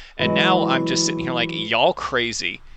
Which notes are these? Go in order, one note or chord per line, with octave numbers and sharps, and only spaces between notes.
E3 F#3 G#3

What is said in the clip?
And now I'm just sitting here like y'all crazy.